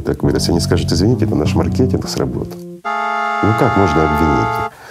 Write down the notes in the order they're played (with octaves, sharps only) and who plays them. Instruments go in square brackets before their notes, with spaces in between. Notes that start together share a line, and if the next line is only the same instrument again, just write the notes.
[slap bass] F#1
G#2
F#2 B2 D3
F3
[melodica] A3 G#4 A4 F5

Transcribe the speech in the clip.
так выросли? Они скажут, извините, это наш маркетинг сработал. Ну как можно обвинить их?